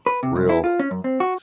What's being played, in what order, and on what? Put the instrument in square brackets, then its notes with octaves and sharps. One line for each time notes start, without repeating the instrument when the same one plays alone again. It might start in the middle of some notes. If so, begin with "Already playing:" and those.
[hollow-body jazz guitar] B4
C3
C2
E4
F4
C#4
F#2
C4
F#4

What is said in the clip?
real